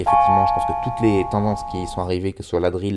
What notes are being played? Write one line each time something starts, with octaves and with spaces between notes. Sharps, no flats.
F5 G#5 A5 C#6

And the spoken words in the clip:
Effectivement, je pense que toutes les tendances qui sont arrivées, que ce soit la drill,